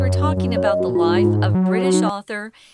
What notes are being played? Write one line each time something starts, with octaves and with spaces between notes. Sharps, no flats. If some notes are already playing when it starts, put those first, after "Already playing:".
Already playing: F#2 C#5
F#2
C#5
D#5
F#4
A#2
G#2 F4
F4
D#4
F#3
F#4
D#4